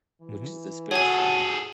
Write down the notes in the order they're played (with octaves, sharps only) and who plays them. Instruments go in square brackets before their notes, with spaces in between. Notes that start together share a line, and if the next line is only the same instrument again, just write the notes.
[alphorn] E3
[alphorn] F#4 [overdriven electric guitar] G#4 A4 [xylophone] C#5 G#5